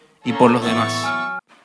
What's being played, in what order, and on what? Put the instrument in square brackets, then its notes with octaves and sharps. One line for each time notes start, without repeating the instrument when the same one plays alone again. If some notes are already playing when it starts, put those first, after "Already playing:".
[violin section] A#3 C#4 A4
[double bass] A2 [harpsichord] E3 B3 E4 [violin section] C#6 E6 A6
[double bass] F#3 [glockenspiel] G#5 F6